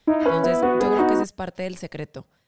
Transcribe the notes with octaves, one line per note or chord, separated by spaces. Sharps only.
D#4 E4
C#4 B4
B3 E4
B3 F#4
B3 G#4
D#4 F#4